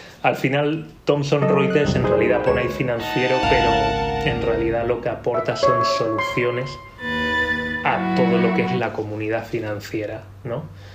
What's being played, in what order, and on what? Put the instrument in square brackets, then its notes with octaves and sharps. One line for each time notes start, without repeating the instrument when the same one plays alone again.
[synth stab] F#3 A4 D#5
F#6
B1 F2 C3 F#3 G3
D#4 G#4 C5
B4 G5
D2 G#3 C#5 E7
[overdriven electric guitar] D#4 [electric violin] F#5 A5
[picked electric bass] G#1 C#2 [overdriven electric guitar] A#4 [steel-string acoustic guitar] F5
[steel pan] E5
C#5
C6
[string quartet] D#2 B4 A6
F#3 E4 F#4